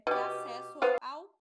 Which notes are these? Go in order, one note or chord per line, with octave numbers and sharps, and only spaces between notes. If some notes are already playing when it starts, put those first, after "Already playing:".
B2 G4
B3 C5 F5